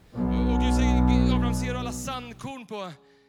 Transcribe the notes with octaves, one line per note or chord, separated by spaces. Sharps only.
B1 B2